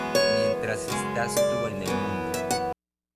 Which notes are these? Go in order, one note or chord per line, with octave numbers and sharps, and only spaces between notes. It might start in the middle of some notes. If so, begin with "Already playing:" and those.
Already playing: F#2 E3 G#3 B3
C#5
F#2 C#3 G#3
D5
F#2 E3 B3
E5
F#5